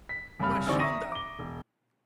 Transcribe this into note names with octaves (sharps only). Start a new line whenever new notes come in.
B6
F#1 C2 G2 B5 F6
A1 D3 C4 D#4 D5 C#6
E5 A#5 C#6 D#6 A#6 D#7
D6 G7
E1